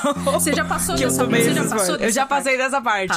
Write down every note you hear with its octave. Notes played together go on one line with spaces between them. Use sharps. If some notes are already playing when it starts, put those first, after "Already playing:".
F2
C3
E3 F#3 A3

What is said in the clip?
Você já passou que dessa, eu tomei você já passou Eu já passei dessa parte,